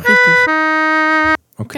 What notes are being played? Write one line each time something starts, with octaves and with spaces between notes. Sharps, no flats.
B4
D#4